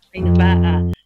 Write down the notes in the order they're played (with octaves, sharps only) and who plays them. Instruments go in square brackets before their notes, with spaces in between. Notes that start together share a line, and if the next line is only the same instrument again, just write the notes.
[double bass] F2